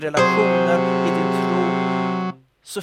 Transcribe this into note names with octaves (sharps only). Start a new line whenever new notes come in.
C3 F#3 G#4 C5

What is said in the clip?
relationer, i din tro, så